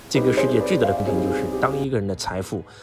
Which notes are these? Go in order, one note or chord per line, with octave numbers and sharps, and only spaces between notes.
B2 G3 C4 D#4 G4 B4
G#4 C5
B4 D5
D5 F5
B2 G3 C4 D#4 G#4
G#4
G4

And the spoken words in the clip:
这个世界最大的公平就是，当一个人的财富